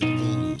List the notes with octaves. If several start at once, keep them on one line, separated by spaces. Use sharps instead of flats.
B2 D#4